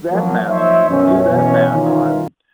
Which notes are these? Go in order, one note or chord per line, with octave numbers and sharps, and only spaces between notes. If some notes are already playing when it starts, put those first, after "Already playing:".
F3 F#3 A#3
F3 D#4 C5 C#5 E5
F#2 B2 D#3 E3 F#3 C#4
B2 E3 C#4
D#3 E3 D#4 F4